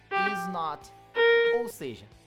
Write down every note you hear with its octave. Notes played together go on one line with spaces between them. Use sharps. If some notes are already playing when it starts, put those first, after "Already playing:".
G4
A#4